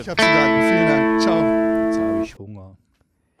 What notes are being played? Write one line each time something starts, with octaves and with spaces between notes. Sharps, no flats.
A3 E4